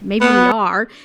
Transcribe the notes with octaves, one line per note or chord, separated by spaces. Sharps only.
B3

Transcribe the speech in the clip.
Maybe we are,